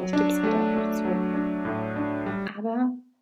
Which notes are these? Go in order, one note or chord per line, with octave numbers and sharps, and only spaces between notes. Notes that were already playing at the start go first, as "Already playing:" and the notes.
Already playing: F#3
D4
A3
A3
F#3
D4
A2
D4
G3